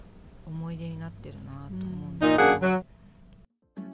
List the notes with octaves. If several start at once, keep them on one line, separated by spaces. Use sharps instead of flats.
A#2 D#4
F#2 A#3 D4 G#4 F#5
F#3